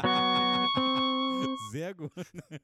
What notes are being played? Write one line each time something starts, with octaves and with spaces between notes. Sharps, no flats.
F#3 B3 F#4 C#6
C4